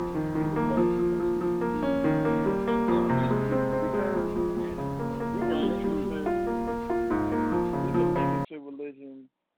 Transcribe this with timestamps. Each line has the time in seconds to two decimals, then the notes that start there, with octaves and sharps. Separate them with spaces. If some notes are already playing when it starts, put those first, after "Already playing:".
Already playing: F2
0.15 D#3
0.35 D#3
0.56 A#3
0.77 F3
0.99 F3
1.20 F3
1.41 F3
1.61 A#3
1.83 C#4
2.04 D#3
2.25 A#3
2.46 G3
2.67 A#3
2.88 F2
3.09 C3
3.31 G#3
3.52 C4
3.73 C4
3.93 G#3
4.15 F2
4.36 F2
4.57 F2
4.78 C#3
4.99 A#3
5.20 A#3
5.41 F4
5.63 G3
5.84 G3
6.05 G3
6.26 F4
6.47 A#3
6.67 A#3
6.90 F4
7.10 G#2
7.32 A#3
7.52 F3
7.73 C#3
7.94 F3
8.16 C#3